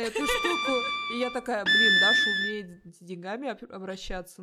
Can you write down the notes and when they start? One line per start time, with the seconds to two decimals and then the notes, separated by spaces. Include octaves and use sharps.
0.22 D6
1.67 A6